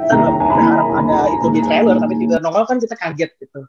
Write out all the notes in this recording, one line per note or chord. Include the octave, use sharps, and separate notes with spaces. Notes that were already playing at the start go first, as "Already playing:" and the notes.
Already playing: D#3 E4 E5 G5
D#3 A#3 E4 A#5
A#5
G#5
B5
D#3 A#3 E4 A#5
A#5
D#3 A#3 E4 B5
A#5
G#5
A#5
A#2 G#3 D#4 A#5
G#5
A#2 G#3 D#4